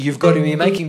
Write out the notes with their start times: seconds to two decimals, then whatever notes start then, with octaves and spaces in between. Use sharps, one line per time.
0.23 E3 A4
0.62 G3 G4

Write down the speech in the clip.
you've got to be making